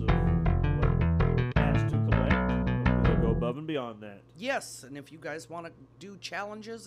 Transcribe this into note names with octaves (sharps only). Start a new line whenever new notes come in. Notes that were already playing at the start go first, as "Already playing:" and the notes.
Already playing: A1
F1 E3
E2
F1
D3
E1
E2
E1
B2
A1 D3
A2
A2
A1
B1
B2
B2
B1
F1 E3